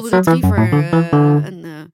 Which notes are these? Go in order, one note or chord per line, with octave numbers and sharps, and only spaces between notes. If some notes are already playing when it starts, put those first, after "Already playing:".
F#3
E3
F#2
A2
D3
E3
D3